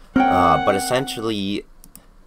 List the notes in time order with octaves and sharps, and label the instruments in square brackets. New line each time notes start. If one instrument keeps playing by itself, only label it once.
[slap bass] C4 [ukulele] A#4 C#5 G5 [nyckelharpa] F#5